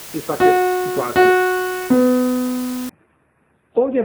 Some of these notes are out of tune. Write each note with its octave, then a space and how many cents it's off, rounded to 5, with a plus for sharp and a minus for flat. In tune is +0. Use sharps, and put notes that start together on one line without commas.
F#4 -25
F#4 -15
B3 +30